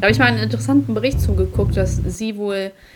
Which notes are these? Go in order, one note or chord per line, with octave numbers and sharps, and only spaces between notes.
A2 C3
C2 F2
B1 F#2 A#2 E3